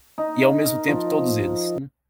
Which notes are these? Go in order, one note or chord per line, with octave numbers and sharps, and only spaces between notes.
D#4
A#4
F3